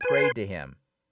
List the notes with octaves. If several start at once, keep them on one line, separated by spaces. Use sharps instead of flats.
B4 G#5 C6